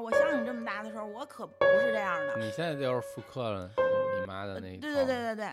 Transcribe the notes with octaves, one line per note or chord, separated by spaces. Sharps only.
C#5
D5
C#5
C5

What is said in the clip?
我像你这么大的时候，我可不是这样的。你现在就是复刻了你妈的那对对对对对。